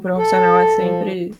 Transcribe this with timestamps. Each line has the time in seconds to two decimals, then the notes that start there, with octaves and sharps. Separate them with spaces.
0.18 A4
0.78 F3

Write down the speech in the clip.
profissional é sempre,